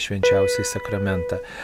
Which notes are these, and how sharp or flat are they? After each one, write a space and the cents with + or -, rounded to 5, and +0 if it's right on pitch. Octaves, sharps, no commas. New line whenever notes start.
B4 -10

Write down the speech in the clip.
švenčiausiai sakramentą.